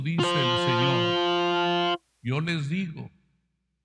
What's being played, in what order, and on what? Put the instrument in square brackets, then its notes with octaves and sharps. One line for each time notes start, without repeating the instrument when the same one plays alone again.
[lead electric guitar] F4 C5